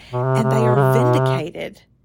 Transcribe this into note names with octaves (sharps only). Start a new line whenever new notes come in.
B2
C3
C3
B2
C#3
C3
B2
C3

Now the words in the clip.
And they are vindicated